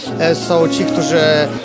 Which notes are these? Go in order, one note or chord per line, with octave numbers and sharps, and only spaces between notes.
A#2 G#3 C4 F#4 F#5
F#4 F#5
F4 F5
C#4 C#5
D#4 D#5
F4 F5
A#2 G#3 C4 F4 F5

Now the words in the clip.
e, są ci, którzy